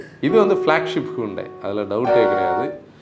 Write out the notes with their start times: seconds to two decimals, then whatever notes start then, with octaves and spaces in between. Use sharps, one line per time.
0.29 F#4
2.05 F#4 A#4 D5 F#5 G5